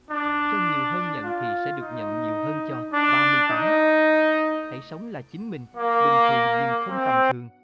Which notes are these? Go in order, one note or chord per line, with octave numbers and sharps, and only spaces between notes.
D4
F4
D#4
D4
D#4
A#3
C4